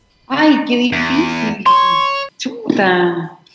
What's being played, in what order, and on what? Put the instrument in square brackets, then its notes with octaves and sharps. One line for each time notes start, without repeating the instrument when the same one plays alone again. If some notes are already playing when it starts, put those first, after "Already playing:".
[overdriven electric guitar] E2
[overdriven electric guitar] C#5 [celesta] C6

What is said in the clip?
Ay, qué difícil. Chuta.